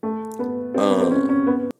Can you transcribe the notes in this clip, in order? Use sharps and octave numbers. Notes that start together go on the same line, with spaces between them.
A3
B3
C4
B3
C4
C#4
C#4
B3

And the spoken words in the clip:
Um,